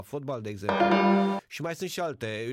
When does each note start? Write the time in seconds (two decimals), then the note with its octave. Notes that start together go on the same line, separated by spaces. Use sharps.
0.69 G3
0.80 F4
0.91 G3